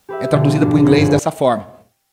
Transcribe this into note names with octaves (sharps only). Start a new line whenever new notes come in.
G4 B4 E5
B2 D3 F3 G3
E1 G#2 D4 F#4
F4 A#4 B4 C#5 F#5
G1 G#2